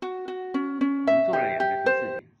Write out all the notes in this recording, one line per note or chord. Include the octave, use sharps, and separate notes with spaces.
F#4
F#4
C#4
C#4
E5
G4
G4
C5